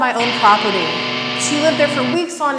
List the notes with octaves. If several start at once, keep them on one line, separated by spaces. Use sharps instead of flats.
B2 D3